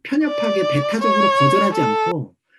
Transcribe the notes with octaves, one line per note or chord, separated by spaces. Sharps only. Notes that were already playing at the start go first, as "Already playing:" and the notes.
D5
C#5
A4